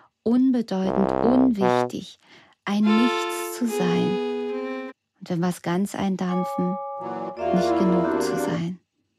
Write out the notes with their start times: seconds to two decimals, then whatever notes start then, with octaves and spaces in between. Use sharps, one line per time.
0.85 C2
1.60 B2
2.84 F4 A4
3.69 B3 G#4
4.50 C4
6.27 C#5 G#5 D6
6.99 A#2 E3 F#3
7.37 E2 A#3 F4 F#4 D5 E5 F5
7.66 E4
8.04 C4 D4 F#4 G4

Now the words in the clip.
unbedeutend, unwichtig, ein Nichts zu sein. Und wenn was ganz eindampfen, nicht genug zu sein.